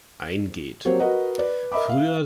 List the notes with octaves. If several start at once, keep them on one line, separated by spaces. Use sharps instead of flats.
F#3 A#3 C4 G4 C5 C#5
F#4 A#4 B4 D#5 F#5
B4 D5
A#4 D#5 E5 B5 D6
E5 F5